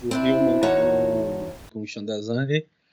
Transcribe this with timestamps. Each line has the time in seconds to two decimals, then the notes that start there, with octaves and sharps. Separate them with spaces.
0.11 C4 D4 E4
0.63 E2 D#4 F#4 C#5 A5 A#5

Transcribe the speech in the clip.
Do Hillman com, com o Chandazani.